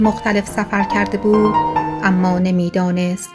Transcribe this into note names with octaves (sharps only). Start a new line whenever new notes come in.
A#3 A5
F2
A5
G2 A#5
D#3 C6
C6
A#5
D#3 A5
D#3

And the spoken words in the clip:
مختلف سفر کرده بود اما نمی‌دانست